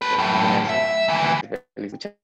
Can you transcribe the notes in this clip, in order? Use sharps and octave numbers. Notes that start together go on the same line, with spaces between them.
A4 B4
F#2 A2
E5
D2 E3